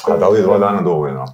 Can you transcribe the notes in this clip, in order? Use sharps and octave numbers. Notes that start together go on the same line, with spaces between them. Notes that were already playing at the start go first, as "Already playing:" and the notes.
G#3 G#4 B4
A2
C#5
A2 B4 D5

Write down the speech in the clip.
A da li je dva dana dovoljno?